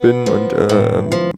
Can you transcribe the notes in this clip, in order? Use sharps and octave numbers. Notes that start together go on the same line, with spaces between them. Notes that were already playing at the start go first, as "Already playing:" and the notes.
Already playing: B3
F3
A2
F3